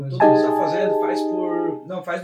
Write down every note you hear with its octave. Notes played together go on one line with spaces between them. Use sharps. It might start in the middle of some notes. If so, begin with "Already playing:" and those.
D#4 G4 G#4 D#5 G#5 A5